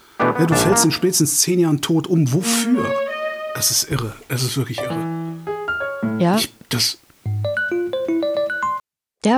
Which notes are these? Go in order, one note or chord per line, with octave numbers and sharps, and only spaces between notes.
B2 E3 A3 B3 D4 G4
B3
A#1 G#2 D4 A5
A#3
A#3
C#5
D#5
D5
E3
G#4
F6
C#5
A2
G#2
D5
F#6
F4
C5
E4
D5
D5
F#6
C6